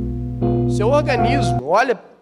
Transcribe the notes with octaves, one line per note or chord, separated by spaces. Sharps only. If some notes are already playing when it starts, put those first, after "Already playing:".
Already playing: B1 B2 G#3 B3 F4
B1 B2 G#3 B3 F4
F#5
B1 B2 G#3 B3 F4 F5
F5